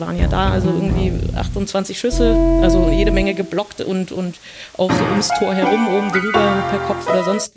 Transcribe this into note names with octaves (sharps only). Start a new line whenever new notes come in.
D1 G#1 C#2
B1 G2
E3
F1 A#1 E2
F1 E4
D#2 G#2 B2 F3 F#3 D4
F5 F#5 G#5
D4 B4 F#5 G5
D#6 F6 F#6 B6 C#7
F1 F4 G4 C#6 F7
B4 D#5 E5